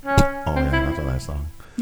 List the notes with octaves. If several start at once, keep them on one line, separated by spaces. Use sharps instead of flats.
C#4
C4
E4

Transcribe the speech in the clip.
Oh yeah, that's a nice song.